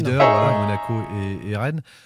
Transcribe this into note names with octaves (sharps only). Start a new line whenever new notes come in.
D#4 G#4 C#5 E5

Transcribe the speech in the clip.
leader, voilà, Ouais. Monaco et, et Rennes.